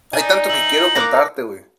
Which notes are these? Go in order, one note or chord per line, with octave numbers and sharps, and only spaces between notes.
D4 D#4 G#5
E5 F#7
A#3 A#4 F5 D6 F#6 A#6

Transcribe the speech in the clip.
Hay tanto que quiero contarte, güey.